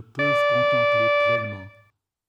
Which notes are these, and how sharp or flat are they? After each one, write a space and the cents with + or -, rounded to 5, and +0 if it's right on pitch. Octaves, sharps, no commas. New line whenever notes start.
D5 -15